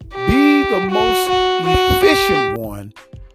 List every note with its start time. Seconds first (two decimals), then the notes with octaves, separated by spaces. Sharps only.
0.15 G4
0.91 F#4
1.29 F#4
1.66 F#4
2.04 G4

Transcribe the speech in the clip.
be the most efficient one